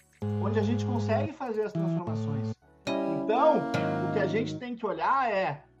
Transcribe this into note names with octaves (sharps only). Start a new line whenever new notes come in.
G#2
E3
A2
G3 C#4 E4 D#5
A#3
G#2 D#3 F#3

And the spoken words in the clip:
onde a gente consegue fazer as transformações. Então, o que a gente tem que olhar é